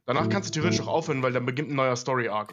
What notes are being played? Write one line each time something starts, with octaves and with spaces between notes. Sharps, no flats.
A2 F#3 A3 E4
A2 F#3 A3 E4